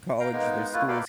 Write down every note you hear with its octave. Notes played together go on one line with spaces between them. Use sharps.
F5 G5 A#5
G#3 A#3 B3 D#4
A3 A#3 E4 F4 B4
E4 G4 A4 A#4 D5 F5